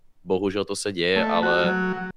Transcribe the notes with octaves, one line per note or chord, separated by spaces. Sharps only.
A3
F#4
F#3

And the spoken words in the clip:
Bohužel to se děje, ale